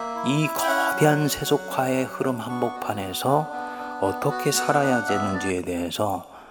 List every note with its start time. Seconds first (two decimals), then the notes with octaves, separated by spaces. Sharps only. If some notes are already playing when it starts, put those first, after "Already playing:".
Already playing: A#3 E5
0.15 E4
0.42 E4
0.63 G5
0.67 C#4 F#5
0.93 F#3
1.19 F#4
1.45 F#3
1.71 C#4
1.97 F#3
2.23 D4
2.48 B3 C#6
2.74 F#4
3.00 B3
3.26 D4
3.52 B3
3.79 D4
4.04 B3
4.30 F#4
4.56 B3 F#5
4.82 D4 F#5
5.08 B3 E5
5.34 D4 D5